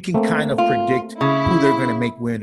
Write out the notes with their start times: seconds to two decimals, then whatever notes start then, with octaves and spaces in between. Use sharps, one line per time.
0.14 A3 A#3 C4
0.58 F4
1.21 C#3 E4